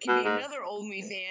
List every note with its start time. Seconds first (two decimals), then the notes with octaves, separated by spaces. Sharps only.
0.08 B2
0.25 G#2